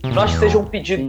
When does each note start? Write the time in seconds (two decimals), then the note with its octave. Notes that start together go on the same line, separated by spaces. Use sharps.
0.04 C3
0.11 A#2
0.18 A2
0.26 E2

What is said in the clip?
não acho que seja um pedido Sim.